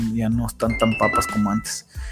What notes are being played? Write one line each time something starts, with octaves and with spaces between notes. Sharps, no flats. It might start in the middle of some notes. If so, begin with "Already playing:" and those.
C7
F7
E7
B6
E6